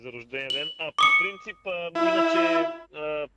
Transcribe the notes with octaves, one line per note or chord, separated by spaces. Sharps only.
F#7
D6 D#6 C#7
E4